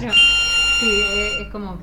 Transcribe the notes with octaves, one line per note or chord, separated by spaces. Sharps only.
F6 F7 G7